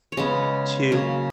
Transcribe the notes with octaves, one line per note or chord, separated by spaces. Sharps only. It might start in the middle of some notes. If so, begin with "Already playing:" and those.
C#5
C#3 G#3 B3 D#5
C#3 F#3 A#3